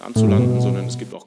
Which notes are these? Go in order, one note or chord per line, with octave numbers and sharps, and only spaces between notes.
A2
G2
B2